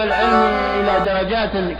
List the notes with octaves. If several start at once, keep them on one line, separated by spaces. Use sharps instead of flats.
F#5 A5
F#4 A4
D5 F#5
C4
F#4 A4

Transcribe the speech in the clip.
العلم إلى درجات